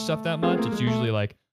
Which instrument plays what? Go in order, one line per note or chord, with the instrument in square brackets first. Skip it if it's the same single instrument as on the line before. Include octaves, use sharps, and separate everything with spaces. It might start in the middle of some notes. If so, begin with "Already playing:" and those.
Already playing: [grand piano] A3
[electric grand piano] A3 C4 F4 G#4 [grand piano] B3
[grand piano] A#3
G#3
A3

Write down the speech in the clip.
stuff that much. It's usually like